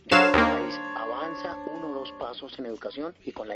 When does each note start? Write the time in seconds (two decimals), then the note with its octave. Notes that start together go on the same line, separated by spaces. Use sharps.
0.11 F#3 D4 C5 C#5 F5 E7
0.34 D#2 A#3